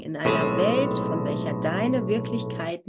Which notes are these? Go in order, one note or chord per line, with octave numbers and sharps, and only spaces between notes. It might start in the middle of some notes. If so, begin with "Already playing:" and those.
B1 A2 C3 G#3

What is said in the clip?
in einer Welt, von welcher deine Wirklichkeit